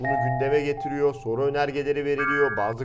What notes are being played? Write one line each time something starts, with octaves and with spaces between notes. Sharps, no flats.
E5 F5 G#5 A#6
G5
D6 F6 G6 G#6 C#7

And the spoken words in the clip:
bunu gündeme getiriyor. Soru önergeleri veriliyor. Bazı